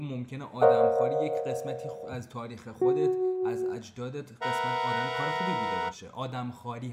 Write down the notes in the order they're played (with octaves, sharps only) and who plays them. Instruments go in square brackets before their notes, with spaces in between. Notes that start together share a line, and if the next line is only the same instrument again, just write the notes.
[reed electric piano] A#4 C5 C#5 D#5 F5 F#5
F#4
[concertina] A#4 B4 E5 F#5 A#5